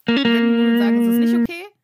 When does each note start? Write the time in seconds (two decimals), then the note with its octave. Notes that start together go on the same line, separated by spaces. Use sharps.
0.08 A#3
0.16 C#4
0.25 A#3